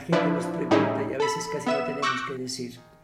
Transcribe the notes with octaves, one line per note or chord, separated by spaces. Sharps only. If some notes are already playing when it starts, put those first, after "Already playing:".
F3 D4 E4 B4
A2 G3 C#4 D#4 E4 G#4
A4 B5
B3 E5 E7
C#6 D6 E6 F#6 G6 A#6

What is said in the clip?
gente nos pregunta y a veces casi no tenemos que decir.